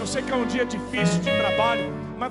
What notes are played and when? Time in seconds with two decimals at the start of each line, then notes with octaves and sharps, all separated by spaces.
0.14 B3 D4 F4
0.97 E3 F3 G#3
1.27 G#2 C#5 D#5
1.57 D3